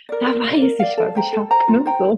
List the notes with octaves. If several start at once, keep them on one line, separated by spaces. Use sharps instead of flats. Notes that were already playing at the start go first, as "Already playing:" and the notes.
A#4 D5
A#4
D5 F5
A#4
D5 F5
A4
C5 G5 A#5
A4
C5 G5 A#5
F4
C5 G5 A#5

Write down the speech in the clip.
da weiß ich, was ich habe, ne? So.